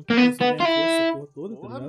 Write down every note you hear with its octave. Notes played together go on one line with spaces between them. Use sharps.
A#3
B3
B3
F4
E4